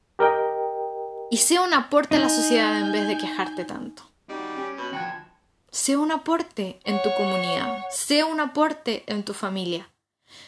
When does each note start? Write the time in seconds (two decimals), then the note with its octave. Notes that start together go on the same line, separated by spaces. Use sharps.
0.19 G4 A#4 D#5 G5
2.11 D#4 G#5 G6
4.29 G3 D#4 F#4
4.56 C#4 G4
4.78 B2 B5
4.93 D3 F3 F#4 G5 A5 G#6
6.87 C#5 F#5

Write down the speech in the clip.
Y sea un aporte a la sociedad en vez de quejarte tanto. Sea un aporte en tu comunidad, sea un aporte en tu familia,